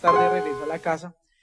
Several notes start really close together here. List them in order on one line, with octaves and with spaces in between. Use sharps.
C6 G#4 F#5